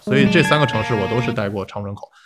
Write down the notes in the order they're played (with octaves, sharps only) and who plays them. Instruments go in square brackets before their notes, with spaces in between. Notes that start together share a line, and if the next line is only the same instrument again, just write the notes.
[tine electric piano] G#3
[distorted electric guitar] D4
[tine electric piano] A5 G#6
[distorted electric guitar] A#3